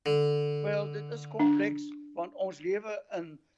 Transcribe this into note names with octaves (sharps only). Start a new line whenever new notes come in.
D3
D4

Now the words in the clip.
Wel, dit is kompleks want ons lewe in